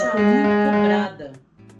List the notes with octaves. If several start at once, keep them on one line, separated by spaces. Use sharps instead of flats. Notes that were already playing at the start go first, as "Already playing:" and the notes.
Already playing: D#5
G#3
G#3
G#3